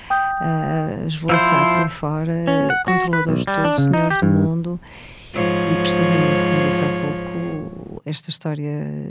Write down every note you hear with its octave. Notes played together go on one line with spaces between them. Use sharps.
G5 D#6 G6
F3 E4 C5 E6
C#4
F#5
F#4
B4
B1
G3
D4
C#3
D#4
G4
G2
G#2 F3 C#5